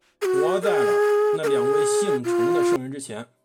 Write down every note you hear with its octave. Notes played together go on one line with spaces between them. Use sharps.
G#4
F#4
A#4
G#4
A#4
G#4
F4